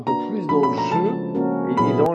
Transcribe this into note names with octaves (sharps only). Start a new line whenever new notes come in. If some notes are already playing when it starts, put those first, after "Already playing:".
A#3 D4 F#4 B4 A#5
F3 A3 C#4 F#4 A4 B5
B5
A#5
C#3 F3 G#3 A5
A#3 C#4 F#4 A#4
A#2 F#3 B3 E4 G#4 B5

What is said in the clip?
peu plus dans le jeu et, et dans